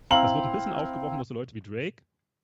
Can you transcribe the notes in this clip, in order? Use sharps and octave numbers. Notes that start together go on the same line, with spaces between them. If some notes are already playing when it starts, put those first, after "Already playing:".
C4 E4 F5 A#5 F#7